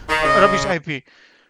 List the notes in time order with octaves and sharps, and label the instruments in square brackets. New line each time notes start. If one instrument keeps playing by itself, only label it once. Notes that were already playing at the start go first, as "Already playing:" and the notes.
[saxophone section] D#3
[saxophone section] C#3 [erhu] D#5